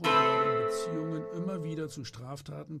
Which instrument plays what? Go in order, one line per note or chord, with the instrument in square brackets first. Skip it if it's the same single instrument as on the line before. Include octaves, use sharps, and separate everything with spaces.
[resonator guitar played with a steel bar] A3 C4 A4 B4